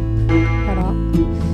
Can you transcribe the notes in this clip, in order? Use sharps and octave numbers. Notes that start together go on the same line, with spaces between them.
A2
E3 C7
D#2